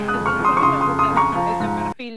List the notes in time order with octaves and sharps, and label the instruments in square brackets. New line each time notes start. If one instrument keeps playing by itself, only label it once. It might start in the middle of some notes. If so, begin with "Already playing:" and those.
Already playing: [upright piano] G#3
D#6 F#6
F2
C#6 F6
F2
C6 D#6
C#6
C#3 C6 D#6
C6 D#6
F2
C6 D#6
F2
A#5 C#6
F3
G#2